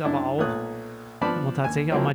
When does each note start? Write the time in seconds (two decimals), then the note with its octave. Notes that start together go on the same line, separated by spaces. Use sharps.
0.04 F#2 D4 E4
0.38 B1 A#2 A3 C#5 D#6 F#6
1.21 F3 B3 B4 D5 A5 B5
1.64 D#2 G#5
1.91 F3 F#3 A#3 C4 C#4 E4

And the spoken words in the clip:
aber auch, wenn man tatsächlich auch mal